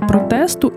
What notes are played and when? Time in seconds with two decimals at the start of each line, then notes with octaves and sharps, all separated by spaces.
0.02 G#3
0.13 G3